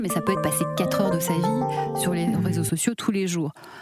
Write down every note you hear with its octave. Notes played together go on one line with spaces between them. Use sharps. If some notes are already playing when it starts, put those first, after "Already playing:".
Already playing: A#3
A3 D5
C5
D#3 D5
C5
D#3 D5
D#5
C4
D5
A#4
F3 C5
A#4
D3
A4
D3 G4
G4
A#3
G4
A3
A2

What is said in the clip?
Mais ça peut être passer 4 heures de sa vie sur les mmh. réseaux sociaux tous les jours.